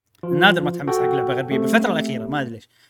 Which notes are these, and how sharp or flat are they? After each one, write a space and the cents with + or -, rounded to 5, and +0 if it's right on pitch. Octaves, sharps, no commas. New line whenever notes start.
F3 -30 F4 +10
F#4 +5 A4 +0 G5 +0
A3 +0 C4 +0 G4 +10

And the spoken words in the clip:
النادر ما اتحمس حق لعبة غربية بالفترة الأخيرة ما أدري ليش.